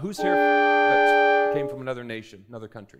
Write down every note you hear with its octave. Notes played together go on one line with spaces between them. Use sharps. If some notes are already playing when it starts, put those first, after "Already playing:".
D4 G#4 G5